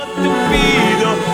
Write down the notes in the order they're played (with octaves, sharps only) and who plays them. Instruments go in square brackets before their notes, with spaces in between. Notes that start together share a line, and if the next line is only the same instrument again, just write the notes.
[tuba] F#3 [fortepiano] C#4
[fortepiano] B3
[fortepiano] E3 [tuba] G#3
[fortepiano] D3
[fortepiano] E3 [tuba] F#3
[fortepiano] E3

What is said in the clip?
te pido,